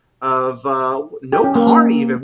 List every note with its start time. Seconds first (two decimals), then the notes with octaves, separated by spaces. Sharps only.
1.32 G4
1.44 C#4
1.55 A#3
1.67 A#3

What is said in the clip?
of uh no card even.